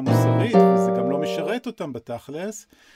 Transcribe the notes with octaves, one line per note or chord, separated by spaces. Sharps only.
A#2 E3 C4 D#4 E4 F#4
F#3 G4 A#4 D5 F5